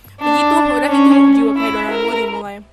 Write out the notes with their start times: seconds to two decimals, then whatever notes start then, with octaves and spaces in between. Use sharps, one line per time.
0.20 D4
0.89 C#4
1.56 E4
1.91 A#4